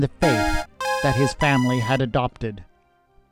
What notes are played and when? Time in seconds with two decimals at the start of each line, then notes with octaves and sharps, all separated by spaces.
0.22 D#4 F5 G#5
0.81 C5 G#5
1.41 B5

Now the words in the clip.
the faith that his family had adopted.